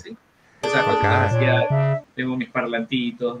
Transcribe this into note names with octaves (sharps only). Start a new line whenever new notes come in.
D4 G#4
G2
A#2 C#5
C#3 E5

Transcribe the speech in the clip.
sí. Esas Bacán. hacía, tengo mis parlantitos.